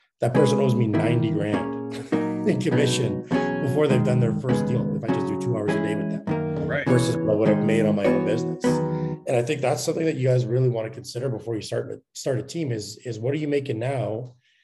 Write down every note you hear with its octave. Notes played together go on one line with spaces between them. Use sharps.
C#3 G#3 C#4 G#4 B4
E2 D#3 A#3 E4
A#2 A#3 C#4 G#4
A#2 F#3 A#3 D#4 A#4
C#2 B2 F#3 B3 D#4
E2 B2 F#3 C#4 G#4
F#2 D#3 G#3
D#2 C#3 G#3 B3
C#3 F#3 C#4
E3 G#3 C#4 E4 G#4
F#2 D#3 A#3
C#3 E3 B3 F#4 C#5
D#3 G#3 D#4
E3 B3 F#4 C#5
E2 D#3 F#3 B3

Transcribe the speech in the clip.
That person owes me 90 grand in commission before they've done their first deal. If I just do two hours a day with them, right, versus what I would have made on my own business and I think that's something that you guys really want to consider before you start start a team is is what are you making now,